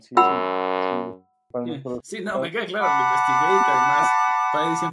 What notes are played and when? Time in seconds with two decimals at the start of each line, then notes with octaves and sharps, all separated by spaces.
0.17 F#2 F#5 B5 E6
2.80 F#5 A5 B5 D6